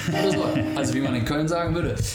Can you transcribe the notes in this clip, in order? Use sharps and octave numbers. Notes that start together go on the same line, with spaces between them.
D2 D#4 G4 F5